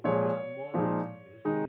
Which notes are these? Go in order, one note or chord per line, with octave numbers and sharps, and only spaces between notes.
A#2 F3 G#3 C#5
A#2 F3 G#3 D#4
D#3 G#3 D#4